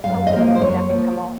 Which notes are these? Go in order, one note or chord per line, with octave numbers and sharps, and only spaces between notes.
F#2 F5
D#5
F3 A#3 F5
D#5
C5
F#2 C#5
F3 A#3